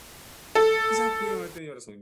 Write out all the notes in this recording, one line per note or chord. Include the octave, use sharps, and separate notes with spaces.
A4